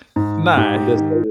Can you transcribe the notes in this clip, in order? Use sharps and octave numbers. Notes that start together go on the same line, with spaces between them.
G#2
G#2 G4
D#3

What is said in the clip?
Nej, av dessa